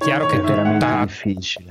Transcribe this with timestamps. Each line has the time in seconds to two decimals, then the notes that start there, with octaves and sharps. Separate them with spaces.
0.01 D#3 C#5
0.23 C#5
0.34 D#3
0.44 E5
0.65 G#2 F#5
0.81 G#5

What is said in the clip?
chiaro che è veramente difficile.